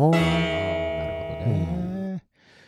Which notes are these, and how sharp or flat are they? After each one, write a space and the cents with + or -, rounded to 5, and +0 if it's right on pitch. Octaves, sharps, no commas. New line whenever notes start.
D#3 +30 G#4 +0 E5 +0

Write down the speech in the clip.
ああなるほどね、